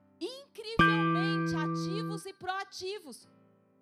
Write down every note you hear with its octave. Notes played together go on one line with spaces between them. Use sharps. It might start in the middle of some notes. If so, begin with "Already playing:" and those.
E3 D6 G6